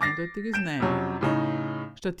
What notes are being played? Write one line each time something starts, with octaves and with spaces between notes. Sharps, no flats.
D6 A6 A#6 C7
G6 D7 E7
F2 C3 F#3 C#4
A2 C#3 D#4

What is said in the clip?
eindeutiges Nein. Statt